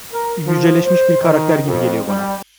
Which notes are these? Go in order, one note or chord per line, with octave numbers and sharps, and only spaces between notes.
A#4
F3
C5
D#3
F2
G3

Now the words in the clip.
yüceleşmiş bir karakter gibi geliyor bana.